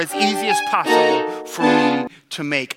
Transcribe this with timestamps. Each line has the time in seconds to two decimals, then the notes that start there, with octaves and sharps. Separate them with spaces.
0.12 D4 G4 G5
0.49 G#5
0.86 A#3 D#4 F#4 A4 A#5
1.60 B3 D4 F4 G#4 A5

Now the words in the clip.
as easy as possible for me to make.